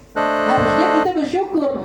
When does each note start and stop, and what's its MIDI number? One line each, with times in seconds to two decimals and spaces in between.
0.16 1.03 57
0.16 1.03 62
0.16 1.03 69
0.16 1.03 72
0.16 1.03 75
0.16 1.03 90